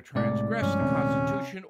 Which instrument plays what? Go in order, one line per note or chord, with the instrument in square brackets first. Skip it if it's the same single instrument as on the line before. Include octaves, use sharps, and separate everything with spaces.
[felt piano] C2 [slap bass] A2 [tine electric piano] G#3 A3 D5
[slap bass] G2 F3 [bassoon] C#4
[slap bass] D#1 [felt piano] C3